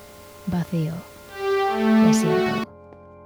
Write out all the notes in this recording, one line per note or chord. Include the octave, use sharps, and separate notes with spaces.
G4
A3
F#4